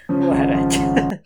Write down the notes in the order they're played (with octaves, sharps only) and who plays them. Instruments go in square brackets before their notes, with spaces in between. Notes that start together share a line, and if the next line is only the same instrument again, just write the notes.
[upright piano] C#3 C#4 [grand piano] F3
[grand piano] G#1
F3
G#1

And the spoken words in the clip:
Guaracha.